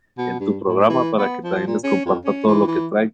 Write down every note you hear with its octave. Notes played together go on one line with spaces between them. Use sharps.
B2
G2
A2
E3
B3
F3
A#2
C#4
F2
C#4
E3
E3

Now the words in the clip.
en tu programa para que también les comparta todo lo que trae,